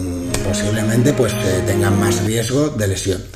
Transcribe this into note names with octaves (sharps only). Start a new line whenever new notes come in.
A#2 G#3 D#5
G4
G#2 F3 A#3 F4
D#4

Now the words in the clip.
posiblemente pues eh, tengan más riesgo de lesión.